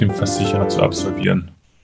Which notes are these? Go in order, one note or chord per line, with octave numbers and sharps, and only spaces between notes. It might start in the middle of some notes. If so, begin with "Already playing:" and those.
Already playing: G3
F3 G4
D4
G2 F4
G4
G2 A4
B4
F3 A4
F4
F2 E4
G3 D4